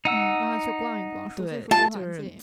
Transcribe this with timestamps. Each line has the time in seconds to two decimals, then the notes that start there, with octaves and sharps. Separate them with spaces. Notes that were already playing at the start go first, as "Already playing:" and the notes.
0.05 D#4 F#5 E6
1.71 F4 A5